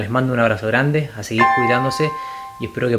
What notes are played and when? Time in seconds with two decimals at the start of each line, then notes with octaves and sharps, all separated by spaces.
1.38 G5 C6 A6 C7